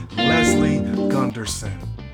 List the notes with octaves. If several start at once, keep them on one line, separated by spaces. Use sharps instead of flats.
A#2 F4
G3 D4
A#2
G3 D4